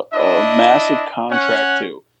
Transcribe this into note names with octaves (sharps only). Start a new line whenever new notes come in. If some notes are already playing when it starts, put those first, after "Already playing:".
D4 E4 D#5
C#4 F#5